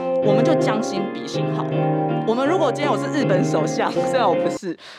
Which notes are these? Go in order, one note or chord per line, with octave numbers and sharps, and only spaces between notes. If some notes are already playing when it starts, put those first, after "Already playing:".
Already playing: F3 C4 F4
C3 D#3 G#3
G3 C#4 F4
A#3 F4 G#4
C3 D#3 G#3
D#3 G3 C#4 F4
A#3 F4 A#4
C#3 G3 C#4
G#3 C#4 F4
C3 D#3 G#3 C#4
A#3 C#4 G#4
C#3 F3 C4
C#3 G#3 D#4 A#4